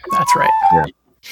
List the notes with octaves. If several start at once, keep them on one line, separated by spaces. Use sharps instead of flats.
C#6
B5
B5
A5
G5
A5